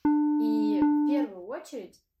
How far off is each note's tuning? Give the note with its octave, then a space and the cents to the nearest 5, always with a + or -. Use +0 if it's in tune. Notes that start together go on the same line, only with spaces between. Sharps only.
D4 +25
D4 +15